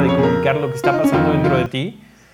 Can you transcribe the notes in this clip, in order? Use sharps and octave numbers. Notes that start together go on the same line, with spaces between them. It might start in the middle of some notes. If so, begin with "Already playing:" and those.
Already playing: F2 C#3 F3
C#5
G#4
A#4
F4
D#4
C#4
F2 D#3 F4
D#4
F4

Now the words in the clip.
de comunicar lo que está pasando dentro de ti,